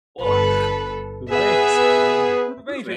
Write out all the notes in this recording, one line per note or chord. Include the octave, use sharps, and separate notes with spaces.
G1 A4 B4
B3 G#4 B4 E5